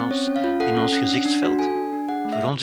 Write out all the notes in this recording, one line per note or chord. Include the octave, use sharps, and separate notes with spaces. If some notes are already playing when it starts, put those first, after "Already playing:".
Already playing: C4
C#4 C#5
C#4
F5
F4
A4 F#5
C#4
C#4
D4
D4
F#4
A4 G#5
D4
D4
G#4 F#5
A3
E5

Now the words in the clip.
ons, in ons gezichtsveld. Voor ons